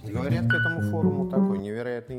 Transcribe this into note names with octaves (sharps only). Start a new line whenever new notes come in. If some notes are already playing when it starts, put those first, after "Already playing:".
F2
A#2
F#6
G#2
F#3
G3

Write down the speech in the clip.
делать. Говорят, к этому форуму такой невероятный